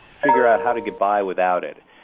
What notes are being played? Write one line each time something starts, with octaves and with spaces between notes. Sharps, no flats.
D5
A#5
A#4